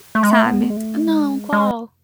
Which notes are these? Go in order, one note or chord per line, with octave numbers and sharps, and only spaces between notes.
A3
G#3
A3
B3
G#3
A3
G#3
G#3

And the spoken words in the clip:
sabe? Não, qual?